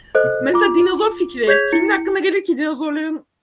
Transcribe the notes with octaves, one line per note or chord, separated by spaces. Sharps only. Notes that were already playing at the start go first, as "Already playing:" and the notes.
A4 C5 D#5 F#6
F4 D6
G#4 C#5 G6 G#6 B6 F7
E4 C#7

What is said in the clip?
Mesela dinozor fikri. Kimin aklına gelir ki dinozorların